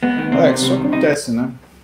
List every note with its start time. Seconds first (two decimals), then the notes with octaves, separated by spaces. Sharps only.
0.03 G#3 B3
0.18 D#3
0.32 C3 C4
0.48 C3
0.63 G3 C4
0.77 D#3
0.92 C3 D#4